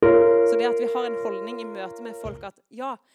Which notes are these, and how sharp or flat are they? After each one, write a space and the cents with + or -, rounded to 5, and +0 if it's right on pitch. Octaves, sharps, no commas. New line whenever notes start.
F4 -25 A#4 -10 C#5 +0